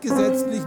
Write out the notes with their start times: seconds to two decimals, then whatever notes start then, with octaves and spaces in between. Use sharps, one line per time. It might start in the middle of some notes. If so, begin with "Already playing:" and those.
0.10 C#4
0.16 C4